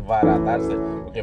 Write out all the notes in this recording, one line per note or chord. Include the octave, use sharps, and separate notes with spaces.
F#2 E3 A3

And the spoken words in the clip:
baratarse. Porque